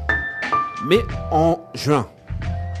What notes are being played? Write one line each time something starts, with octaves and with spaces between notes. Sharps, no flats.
A6
D6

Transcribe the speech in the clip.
mais en juin.